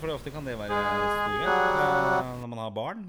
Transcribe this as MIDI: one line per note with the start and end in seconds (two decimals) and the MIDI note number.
0.70 1.26 56
0.70 1.92 68
1.46 2.20 54
1.46 2.20 55
1.46 2.20 78